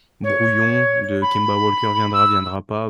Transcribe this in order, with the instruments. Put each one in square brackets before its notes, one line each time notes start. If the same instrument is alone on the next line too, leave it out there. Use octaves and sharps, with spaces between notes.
[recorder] C#5
B5
E6